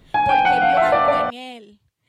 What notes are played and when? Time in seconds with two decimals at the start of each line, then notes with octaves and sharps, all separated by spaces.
0.14 G#5
0.29 G5
0.45 F#5
0.62 F5
0.77 E5
0.92 D5
1.08 D5